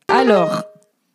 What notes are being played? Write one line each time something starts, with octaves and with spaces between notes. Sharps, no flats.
G4
A#4
G#4
D#5